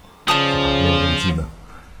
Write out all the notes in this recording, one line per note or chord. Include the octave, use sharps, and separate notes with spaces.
C#3 F3 D5 A5 D#6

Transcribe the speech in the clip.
可怕，没有这个技能。